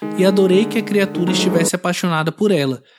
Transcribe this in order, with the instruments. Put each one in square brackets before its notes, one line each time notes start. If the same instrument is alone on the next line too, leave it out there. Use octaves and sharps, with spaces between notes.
[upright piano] D#3 [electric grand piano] G#3
[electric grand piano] G#3
D3
D3
D3
[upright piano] D#3
[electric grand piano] F3 [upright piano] F#3
[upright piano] G#3
[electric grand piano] G#3 [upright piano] B3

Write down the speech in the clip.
e adorei que a criatura estivesse apaixonada por ela